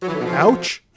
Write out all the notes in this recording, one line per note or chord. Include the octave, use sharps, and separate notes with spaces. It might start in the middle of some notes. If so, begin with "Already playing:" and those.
F#3
E3
D3
B2
F3